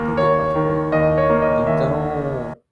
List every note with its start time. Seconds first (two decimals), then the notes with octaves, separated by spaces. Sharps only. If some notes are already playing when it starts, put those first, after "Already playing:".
Already playing: D#2 A#3
0.17 D#2 C#5
0.55 D#3
0.92 D#2 D#5
1.18 C#5
1.30 A#3
1.42 D#5
1.67 D#2 E5